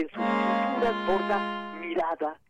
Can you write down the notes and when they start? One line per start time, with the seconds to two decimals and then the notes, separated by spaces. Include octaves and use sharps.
0.15 G#3 A#3 C#4 G#4 C5 F5
0.74 G#3 F4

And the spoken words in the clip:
en sus pinturas borda mirada